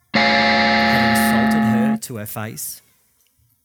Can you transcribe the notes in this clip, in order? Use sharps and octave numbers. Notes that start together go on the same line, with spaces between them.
A3 C#5 F5 G#5